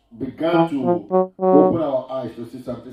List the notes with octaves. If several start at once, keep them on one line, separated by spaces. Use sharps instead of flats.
E3
F3
F#3
F#3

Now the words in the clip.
began to open our eyes to see something.